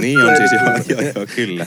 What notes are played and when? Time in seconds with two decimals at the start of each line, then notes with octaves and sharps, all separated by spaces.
0.16 F6
0.28 F#5
0.40 F#5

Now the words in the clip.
Niin on siis, joo, joo, joo, kyllä.